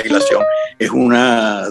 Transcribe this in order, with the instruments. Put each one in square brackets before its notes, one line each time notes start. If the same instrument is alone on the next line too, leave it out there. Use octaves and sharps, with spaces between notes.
[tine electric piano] D4
C#5
C5
D#5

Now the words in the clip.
ilación, es una